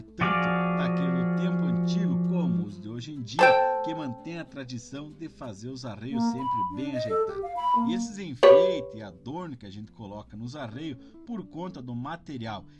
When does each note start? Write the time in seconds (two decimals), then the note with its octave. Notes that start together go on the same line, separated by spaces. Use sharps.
0.21 F3 F#4 G#4 D5 F5
3.39 A4 C5 G5
6.10 A#3
6.39 B5
6.70 D4
6.93 D#5
7.09 A4
7.28 G4
7.43 F5
7.56 B5
7.75 A#3
8.43 G4 B4 C#5